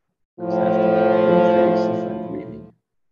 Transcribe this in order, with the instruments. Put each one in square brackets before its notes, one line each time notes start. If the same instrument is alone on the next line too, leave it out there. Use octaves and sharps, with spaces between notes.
[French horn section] A2 F3